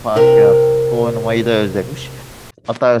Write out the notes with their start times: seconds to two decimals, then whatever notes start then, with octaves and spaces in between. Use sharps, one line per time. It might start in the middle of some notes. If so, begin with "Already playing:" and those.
0.15 C3 E4 A#4 G5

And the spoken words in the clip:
fark yarattı. Futbol oynamayı da özlemiş. Hatay